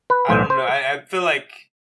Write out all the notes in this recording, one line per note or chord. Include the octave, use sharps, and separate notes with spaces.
B4
B1 A2 E3 B3 C5
C5